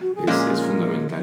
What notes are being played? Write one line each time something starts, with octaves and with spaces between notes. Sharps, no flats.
F#4
G#4
A#2 G#3 C#4 A#4